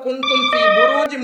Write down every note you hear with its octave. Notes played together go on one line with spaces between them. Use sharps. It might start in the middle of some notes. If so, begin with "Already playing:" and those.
D6
D#5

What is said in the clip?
குந்தும் ஃபி புரூஜி